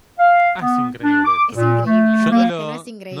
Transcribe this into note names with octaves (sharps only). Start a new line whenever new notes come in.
F5
B3
D4
D6
A#2
A3
A#3